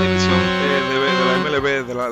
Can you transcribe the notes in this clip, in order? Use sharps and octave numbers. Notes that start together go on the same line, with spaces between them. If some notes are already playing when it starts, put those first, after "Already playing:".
Already playing: F#2 F#3 C#5
C4
C4
F#3 C5
C#5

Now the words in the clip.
división eh, de, de la MLB, de la,